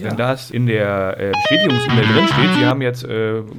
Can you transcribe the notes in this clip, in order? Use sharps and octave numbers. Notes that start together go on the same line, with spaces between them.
G#5
D#5
G#4
B2
A2
E4
C#2
F#3
D4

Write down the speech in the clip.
Ja. Wenn das in der äh, Bestätigungs- E-Mail drin steht, Sie haben jetzt äh,